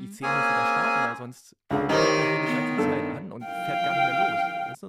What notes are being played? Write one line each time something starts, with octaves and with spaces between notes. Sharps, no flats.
A#3 C4 C#4 G#4 G#5 D#6
C#2 D3 G#4
A2 D#3 D#4 G4 A#4 C5
B3
G2 A4
F5 G5